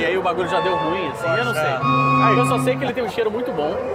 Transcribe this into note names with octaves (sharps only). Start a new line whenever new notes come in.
C#5 A5
C3 F6
C#3 C4 C#6 D#6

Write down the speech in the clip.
E aí o bagulho já deu ruim, assim, eu não sei. Aí. Eu só sei que ele tem um cheiro muito bom.